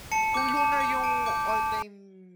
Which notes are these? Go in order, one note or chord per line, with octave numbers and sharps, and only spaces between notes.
A5 C#7
D6 G6
A5
D6 G6
A5 D7
D6 G6
A5